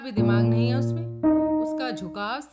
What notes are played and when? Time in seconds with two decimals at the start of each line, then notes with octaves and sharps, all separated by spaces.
0.17 A#2
1.23 D#4